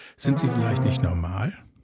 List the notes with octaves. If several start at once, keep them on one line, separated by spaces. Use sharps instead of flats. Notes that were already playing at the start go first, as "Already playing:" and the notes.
C#3
E3
B3
A#3
C3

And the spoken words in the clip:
Sind sie vielleicht nicht normal?